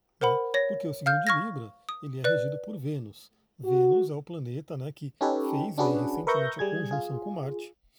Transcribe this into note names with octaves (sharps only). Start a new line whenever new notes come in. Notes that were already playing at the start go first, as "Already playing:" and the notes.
A#4 C5 F#5 B5
C#5 A#6
F5 F6 G6
C#6 F6 G#6 A#6
D#6
B4 D5 F#6
F#4
C#4 D#4 G4 A4 B4 C#5
C#4 D4 F#4 G#4 B4
A#4 B4 E5 C#6 G6 A#6
G3 G#4 G#6
F4 G#4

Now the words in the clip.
né? Porque o signo de Libra, ele é regido por Vênus. Vênus é o planeta né, que fez aí recentemente a conjunção com Marte,